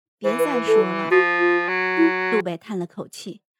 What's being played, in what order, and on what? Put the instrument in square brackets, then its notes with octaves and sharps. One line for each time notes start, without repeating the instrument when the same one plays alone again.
[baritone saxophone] E3 [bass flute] C5
[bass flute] B4
B4
A4
[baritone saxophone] F3 [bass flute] F#4
[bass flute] F4
[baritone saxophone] F#3
[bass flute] E4